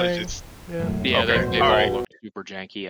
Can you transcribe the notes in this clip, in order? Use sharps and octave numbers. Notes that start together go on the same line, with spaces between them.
E1 F#2 A2 G#3
A#1 B2 C5